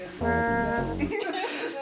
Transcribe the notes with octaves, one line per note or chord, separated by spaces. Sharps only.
E2 A#3
D1
F#1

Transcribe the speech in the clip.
Я такая, да.